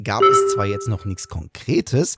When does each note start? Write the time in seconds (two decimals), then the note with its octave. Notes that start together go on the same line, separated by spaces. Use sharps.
0.20 G4 E6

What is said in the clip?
gab es zwar jetzt noch nichts Konkretes,